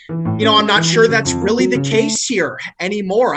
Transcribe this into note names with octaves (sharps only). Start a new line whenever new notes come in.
E3
A2
C#4
G#3
E3
F#3
C#3
F2
A#3
F#3
C#3
A3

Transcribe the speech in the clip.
you know, I'm not sure that's really the case here anymore.